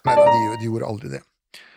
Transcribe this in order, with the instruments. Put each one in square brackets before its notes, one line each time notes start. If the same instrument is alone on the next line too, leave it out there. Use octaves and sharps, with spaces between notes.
[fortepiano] A5
D5
A#5